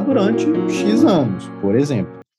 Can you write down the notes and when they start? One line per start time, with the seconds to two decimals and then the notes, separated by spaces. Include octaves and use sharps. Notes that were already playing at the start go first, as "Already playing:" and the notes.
Already playing: A#2 F#3 C#4
0.10 A#2 F4
0.22 E4 F#4
0.32 A#3
0.54 F#3 D#4 F4
0.72 F#4
0.76 C#4 F4
0.87 D4 E4
0.99 A#2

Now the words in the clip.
durante X anos, por exemplo.